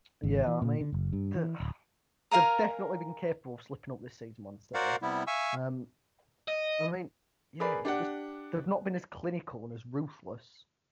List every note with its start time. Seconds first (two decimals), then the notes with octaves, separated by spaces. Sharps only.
0.23 G#1
0.47 E3
0.62 A#2
0.81 D3
0.92 F#1
1.13 G2
1.35 E3
1.60 D1
2.31 A#4 F5 G#5 A#5
4.74 F#4 A#4 C5 D5 F5 F#5
5.02 C3 G3 B3 E4
5.27 E5 F5 G#5 C#6 E6
6.48 D#5
7.60 G#4 A#4 B4 D5 B5
7.85 D4 G4 F#5